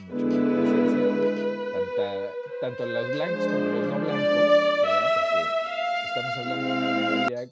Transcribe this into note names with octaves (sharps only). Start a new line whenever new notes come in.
D3 G#3 B3 E4 B4
C5
F3 G#3 D4
D5
E5
F5
G#3 C4 E4 F5